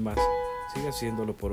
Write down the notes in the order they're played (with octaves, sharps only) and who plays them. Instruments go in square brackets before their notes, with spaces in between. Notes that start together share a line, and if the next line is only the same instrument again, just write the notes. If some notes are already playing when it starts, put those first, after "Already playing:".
[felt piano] B4 G#5 B5